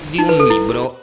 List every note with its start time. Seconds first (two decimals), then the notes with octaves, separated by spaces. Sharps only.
0.18 D#4
0.29 B4
0.40 A4
0.50 E4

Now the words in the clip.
di un libro.